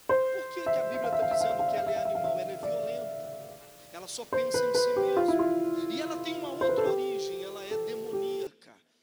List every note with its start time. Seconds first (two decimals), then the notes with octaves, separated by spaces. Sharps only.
0.09 C5
0.66 E5
0.94 E5
1.04 F5
1.13 E5
1.22 F5
1.31 E5
1.41 F5
1.50 E5
1.59 F5
1.68 E5
1.77 F5
1.86 E5
1.96 F5
2.05 E5
2.15 F5
2.24 E5
2.63 D5
4.33 C5
4.54 B4
4.75 B4
4.96 G4
5.17 F4
5.28 E4
5.39 F4
6.61 C5
6.69 B4
6.77 A4
6.86 G4
7.71 A4
8.13 G4